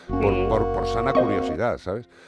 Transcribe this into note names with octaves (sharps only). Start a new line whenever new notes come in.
F#1 A#3 C#4 F#4
C4 C5 D#5 C#6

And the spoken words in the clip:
por, Sí. por- por sana curiosidad, ¿sabes?